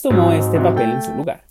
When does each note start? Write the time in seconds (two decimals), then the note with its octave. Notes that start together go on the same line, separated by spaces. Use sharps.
0.10 G#2 F#3 C4
0.55 C3 F#3
0.76 A3 G5